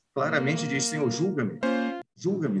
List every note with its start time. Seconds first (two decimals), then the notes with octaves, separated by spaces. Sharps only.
0.24 A#3
1.63 A#3 C#4 F4 C5